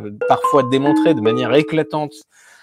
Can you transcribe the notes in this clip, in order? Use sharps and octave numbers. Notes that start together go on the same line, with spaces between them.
B4
C6
D#4
A4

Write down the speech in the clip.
parfois démontrés de manière éclatante